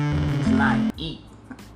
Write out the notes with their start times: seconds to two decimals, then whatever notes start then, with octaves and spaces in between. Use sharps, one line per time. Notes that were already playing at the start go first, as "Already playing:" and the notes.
Already playing: D3
0.12 E2
0.30 C3
0.46 F2 A3 C4
0.65 C3